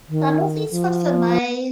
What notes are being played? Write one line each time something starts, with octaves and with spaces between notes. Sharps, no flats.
D#3
F3